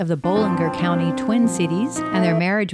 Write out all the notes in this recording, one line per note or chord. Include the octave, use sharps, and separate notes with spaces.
D4
G2 F3 C4
C4
D4
C4
A#2 F3
D#4
A3